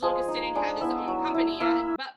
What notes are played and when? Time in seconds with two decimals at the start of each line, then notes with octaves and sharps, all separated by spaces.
0.02 F3 G#3 G#4
0.28 D#4
0.55 G#3 D4 D5
0.81 B3 E4 E5
1.08 F#3
1.34 E4
1.60 A#3 E4 E5